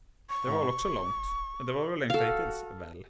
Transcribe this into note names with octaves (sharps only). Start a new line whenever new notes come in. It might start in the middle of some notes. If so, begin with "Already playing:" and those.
C#6
F#4 A4 F5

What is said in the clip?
Det var väl också långt? Det var väl längsta hittills? Väl?